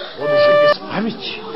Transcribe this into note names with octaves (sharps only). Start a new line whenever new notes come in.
D5